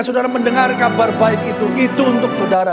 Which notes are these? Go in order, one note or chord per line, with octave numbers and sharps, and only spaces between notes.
A2 G3 C4 F#5
A2 E3 G3 F#5
G2 E3 B3 E5
B2 F#3 B3
C3 G3 B3 D4 D5
D3 A3 C4 D5